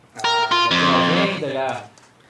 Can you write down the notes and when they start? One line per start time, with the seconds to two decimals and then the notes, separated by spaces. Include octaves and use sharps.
0.25 A#4
0.51 F4
0.71 F2